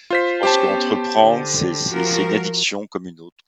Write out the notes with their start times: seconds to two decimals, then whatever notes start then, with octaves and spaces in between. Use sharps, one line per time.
0.10 F4 C5 B6
0.43 B3 C#4 G4 C5 A5
1.17 D3
1.88 F3 F#4 A#4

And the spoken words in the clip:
je pense qu'entreprendre, c'est une addiction comme une autre.